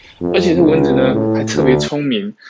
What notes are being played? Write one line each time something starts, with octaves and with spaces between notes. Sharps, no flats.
F2
C#2
A2
D2